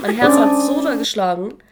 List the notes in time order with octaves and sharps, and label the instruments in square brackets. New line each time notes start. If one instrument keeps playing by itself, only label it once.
[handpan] C#4 D4 G#4 C5 D5